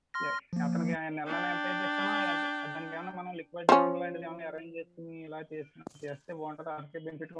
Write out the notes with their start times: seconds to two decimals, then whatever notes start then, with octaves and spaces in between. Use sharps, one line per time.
0.14 C6 F6 A#6
0.53 F3 A#3
1.28 D4 G5
3.69 F3 C#4